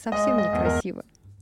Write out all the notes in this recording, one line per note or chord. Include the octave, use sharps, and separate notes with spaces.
G#3 D#5
D#5
E2
A#4